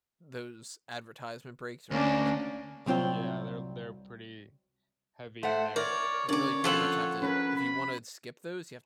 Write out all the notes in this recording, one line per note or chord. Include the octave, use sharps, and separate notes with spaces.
D2 A#3 C#4 D4
C2 F#3 C4 F4 G5
A3 C5 F#5
A#4 C#5 D5
D3 A#3 C#4 C#5 D5 D6
F3 C4 F4 A4 F#5
C#4 A#4 B4
B5